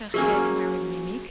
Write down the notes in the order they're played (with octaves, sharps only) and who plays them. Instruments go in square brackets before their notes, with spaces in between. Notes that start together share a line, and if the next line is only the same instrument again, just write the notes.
[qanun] F#3 A#3 C#4 [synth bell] G#4